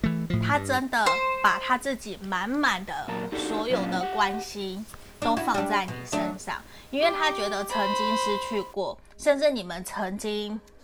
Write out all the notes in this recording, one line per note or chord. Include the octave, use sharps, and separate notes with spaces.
E3 A3
A2 F3
G2
C5
A#2 F#3 A#4 A5
D4 D#4 F#4 G4 A4
A#2 F#3 C#4 D4 F4
G4 F#5
D4
E4 F#4
G3 D4
B2
F#3 A3 D4
G4
C5 B5